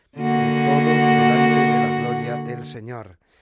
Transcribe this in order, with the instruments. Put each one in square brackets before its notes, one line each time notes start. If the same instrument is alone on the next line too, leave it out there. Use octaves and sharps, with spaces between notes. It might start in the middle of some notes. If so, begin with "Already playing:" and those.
[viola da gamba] D3 A#3 F#4